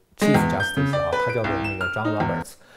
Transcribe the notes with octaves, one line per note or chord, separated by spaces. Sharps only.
G#3
E2
G6
C#3
D5
B4
D7
C2
E7
F6
D#4
E2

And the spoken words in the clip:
Chief Justice 哈，他叫做那个 John Roberts，